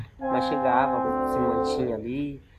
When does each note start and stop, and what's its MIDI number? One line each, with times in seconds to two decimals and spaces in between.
0.22 1.84 60
0.22 0.99 77
0.22 0.99 80
1.03 2.03 38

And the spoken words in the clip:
Mas chegava, se mantinha ali,